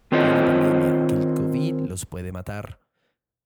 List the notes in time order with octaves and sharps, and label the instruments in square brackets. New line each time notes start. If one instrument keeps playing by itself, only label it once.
[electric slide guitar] D#3 C4 F4 C5 C#5 D#5